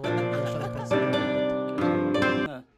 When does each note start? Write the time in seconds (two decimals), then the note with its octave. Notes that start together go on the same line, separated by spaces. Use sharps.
0.04 A#2 F3 D4 D5
0.91 C3 D#3 G3 D4 D5
1.13 D4 D5
1.78 G2 F3
2.14 D5
2.22 C4 C5